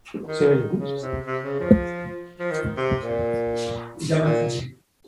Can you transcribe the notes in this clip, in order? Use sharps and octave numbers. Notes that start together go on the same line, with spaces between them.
D#3
C#3
C3
C3
C#3
F3
F3
D#3
C3
A#2
A#2